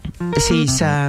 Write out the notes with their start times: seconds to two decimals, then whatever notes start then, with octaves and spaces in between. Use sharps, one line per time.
0.20 F3
0.33 A#4
0.51 A#3
0.68 C3
0.80 G2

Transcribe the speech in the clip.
siis,